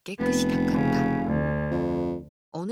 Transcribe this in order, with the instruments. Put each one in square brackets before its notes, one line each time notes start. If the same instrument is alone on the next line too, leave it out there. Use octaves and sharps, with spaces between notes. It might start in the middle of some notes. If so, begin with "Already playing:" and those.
[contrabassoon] F1 [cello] B3
[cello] C#3
D2
[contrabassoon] F2